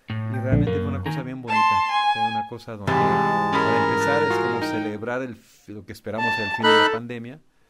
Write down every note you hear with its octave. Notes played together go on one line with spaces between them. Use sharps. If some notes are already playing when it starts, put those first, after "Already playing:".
A2
G5
A#1 D3 A3
F#2 A#3
D#3 G#5 A#5
A5 C6
G#5
G#2 C3 E3 G3 G#3 A5
C#4 G#4 A#4 B5
B4 A5
F4 F#4 G#4
D#4 G5
A5
D#4 A4 B5 F#6